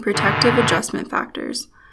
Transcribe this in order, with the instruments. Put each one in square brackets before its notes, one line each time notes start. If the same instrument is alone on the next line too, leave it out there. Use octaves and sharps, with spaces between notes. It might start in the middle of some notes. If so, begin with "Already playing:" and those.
[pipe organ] G2 B2 D3 D#3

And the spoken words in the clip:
protective adjustment factors